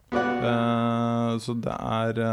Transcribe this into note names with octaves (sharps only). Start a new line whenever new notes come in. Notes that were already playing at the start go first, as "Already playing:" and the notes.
B3 F#4 D5 F#5